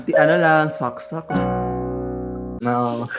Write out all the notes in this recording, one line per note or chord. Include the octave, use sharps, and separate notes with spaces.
C#5 D#5 A6
B1 C#4 F#5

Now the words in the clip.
ti- ano lang, saksak lang. No.